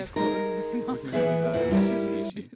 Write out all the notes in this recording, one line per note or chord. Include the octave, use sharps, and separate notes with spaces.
G#3 D#4 A#4
E3 A3 B3 G#4 E5 F#5
E2 A#2 E3 F#5
G3 E4 G4 A#4 C5 C#5